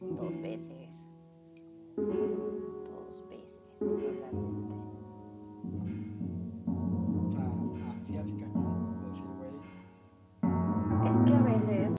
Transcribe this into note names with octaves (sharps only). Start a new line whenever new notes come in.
F#3
E3
G#3
F#3
G#3
G#3
F#3
G#2
F#2
G#2
F#2
F#2
F#2
G#2
F#2
G#2
F#2
F#2
G#2
F#2
F#2
G#2
A2
B2
A3
G#3
E3